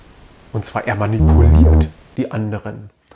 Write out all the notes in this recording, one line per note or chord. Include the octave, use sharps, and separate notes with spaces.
D#2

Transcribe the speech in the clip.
Und zwar er manipuliert die anderen,